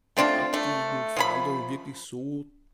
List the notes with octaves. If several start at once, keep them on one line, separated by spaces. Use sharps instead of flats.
A3 C4 D4 F4
A3 D4
F3 G#4 B5